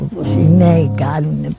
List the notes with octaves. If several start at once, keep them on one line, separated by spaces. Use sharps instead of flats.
G#2 C#3